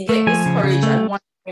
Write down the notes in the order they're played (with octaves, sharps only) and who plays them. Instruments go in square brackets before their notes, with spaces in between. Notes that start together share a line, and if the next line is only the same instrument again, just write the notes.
[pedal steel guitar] A3
F3 G#5
C#3
C#3
A3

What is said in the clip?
You get discouraged and want